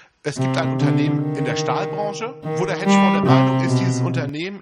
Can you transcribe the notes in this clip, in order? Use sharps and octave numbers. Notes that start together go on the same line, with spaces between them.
C3
D3
D#3
D#3
G3
C3
B2